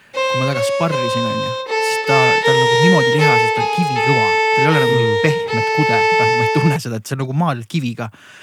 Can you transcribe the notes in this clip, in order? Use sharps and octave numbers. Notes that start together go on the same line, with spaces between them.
C5
C#5
C5
A4
A4
A#4
A4
G#4
A4
A#4
A4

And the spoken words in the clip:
kui ma temaga sparrisin, onju siis ta, tal nagu niimoodi lihas, et ta on kivikõva, tal ei ole nagu mm. pehmet kude, noh ma ei tunne seda, et see on nagu maadled kiviga.